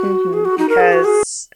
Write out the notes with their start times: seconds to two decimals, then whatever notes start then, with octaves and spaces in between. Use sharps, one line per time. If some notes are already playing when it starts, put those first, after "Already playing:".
Already playing: F#4
0.33 G#4
0.45 F#4
0.58 D#4
0.69 A#4
0.81 G#4
0.93 F#4
1.04 G#4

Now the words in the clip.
mm-hmm. because